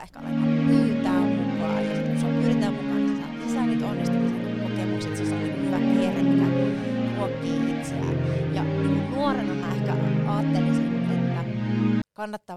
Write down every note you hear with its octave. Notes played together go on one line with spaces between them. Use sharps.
D#3 A#3 C#4
A#2 G#3 C#4
D#3 G#3 C4 D#4
D#3 A#3 C#4
C#3 G#3 C#4
D#3 A#3 D#4
C#3 F3 A#3
A#2 G#3 D#4
G#2 D#3 G#3 D#4
C#3 G3 A#3 C#4
C3 F3 G#3 C#4
A#2 G#3 C4
D#3 A#3 C#4
F2 C3 D#3
G2 D#3 G3 C#4
C#3 G#3 D#4
C3 D#3 G#3
D#3 A#3 C#4
C3 F3 A#3
A#2 G#3 D#4